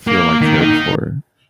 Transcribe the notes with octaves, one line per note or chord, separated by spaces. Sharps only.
A#3
D#3
D#4